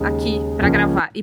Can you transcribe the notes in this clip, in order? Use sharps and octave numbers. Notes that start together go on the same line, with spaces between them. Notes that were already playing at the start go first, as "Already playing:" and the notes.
Already playing: D#2 C#3 G#3 D#4
C#2 C#3 F3 A#3 C#4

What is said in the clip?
aqui, pra gravar, e